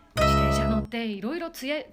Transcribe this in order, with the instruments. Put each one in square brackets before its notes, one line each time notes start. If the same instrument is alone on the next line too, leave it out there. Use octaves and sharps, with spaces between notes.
[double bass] C#2 [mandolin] D#5 E5